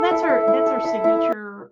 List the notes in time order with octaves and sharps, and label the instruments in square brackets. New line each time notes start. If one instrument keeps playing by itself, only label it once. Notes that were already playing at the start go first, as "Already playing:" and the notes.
Already playing: [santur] A4
E4
E4
E4
A4
E4
E4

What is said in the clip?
that's our that's our signature